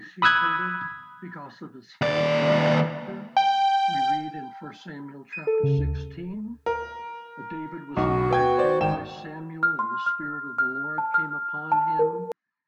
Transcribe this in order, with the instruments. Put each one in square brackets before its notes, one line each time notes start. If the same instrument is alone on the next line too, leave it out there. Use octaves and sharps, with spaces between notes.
[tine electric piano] B5 D#6 E6 F#6 G#6
[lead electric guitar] D#2 D5
[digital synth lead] G5
[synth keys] D#7
A4
C#3
D2
[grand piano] A#4
[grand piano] B1 [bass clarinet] F#4
[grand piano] B3 G5 G#6
C5 D5
[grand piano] G#1 G5 E7 [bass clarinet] D#3
[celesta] F6
C6
F6
F6
A5
F6
A5
A#4